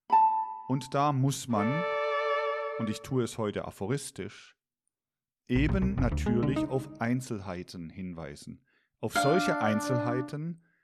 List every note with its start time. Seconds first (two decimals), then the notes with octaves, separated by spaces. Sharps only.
0.10 A5 B5
1.55 A4 D5
5.56 A#1
5.69 A#1
5.82 C2
5.98 F#1
6.12 D2
6.26 G#3
6.43 D3
6.56 D#4
9.15 D4 F5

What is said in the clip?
Und da muss man, und ich tue es heute aphoristisch, eben natürlich auf Einzelheiten hinweisen, auf solche Einzelheiten,